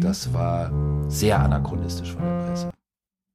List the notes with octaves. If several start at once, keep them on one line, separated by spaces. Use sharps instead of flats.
B1
D2
C#2
F2
F3